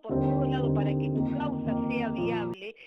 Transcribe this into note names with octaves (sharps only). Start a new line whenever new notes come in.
D#2 D3 G3 C4 D#4
D#2 D3 G3 C4 D#4
F2 D#3 A#3
F2 D#3 A#3
A#2 F3 A#3 F4